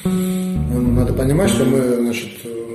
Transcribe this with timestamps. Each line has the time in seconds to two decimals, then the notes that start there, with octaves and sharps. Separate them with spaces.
0.05 F#3
0.56 D2
0.86 G#1
1.07 F#1
1.45 A#2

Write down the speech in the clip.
Надо понимать, что мы значит,